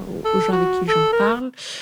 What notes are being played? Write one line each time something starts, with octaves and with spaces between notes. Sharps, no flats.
A4
F#4
A4
A#4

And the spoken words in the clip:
aux gens avec qui j'en parle.